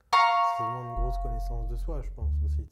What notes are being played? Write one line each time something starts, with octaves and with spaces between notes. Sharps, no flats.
F5 A#5 C#6
F1
D2